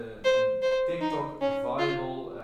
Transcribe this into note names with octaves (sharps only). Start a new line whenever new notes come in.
C5
C5
D#4
C#4
F4